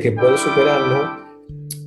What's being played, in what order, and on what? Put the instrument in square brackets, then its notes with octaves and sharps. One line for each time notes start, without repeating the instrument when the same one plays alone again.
[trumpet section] G3 C4 E4 A4 G5 D6